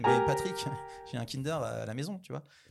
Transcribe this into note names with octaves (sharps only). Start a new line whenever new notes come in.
G4 A#4 G#5 A#5